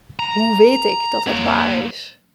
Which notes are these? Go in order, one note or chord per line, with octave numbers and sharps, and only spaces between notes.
A#5
A#3 C#5